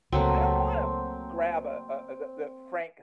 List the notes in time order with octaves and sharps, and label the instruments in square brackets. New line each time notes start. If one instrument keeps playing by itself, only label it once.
[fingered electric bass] C#2 [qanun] F#3 A3 A#3 [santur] C4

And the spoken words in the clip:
I don't want to grab a, a, a the, the, Frank